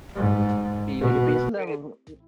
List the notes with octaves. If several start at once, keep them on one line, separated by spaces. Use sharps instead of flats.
G#2
B2